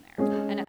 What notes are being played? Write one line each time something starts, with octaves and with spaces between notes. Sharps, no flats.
G#3 C#4 G#4